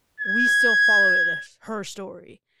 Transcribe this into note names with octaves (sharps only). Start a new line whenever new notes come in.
G#6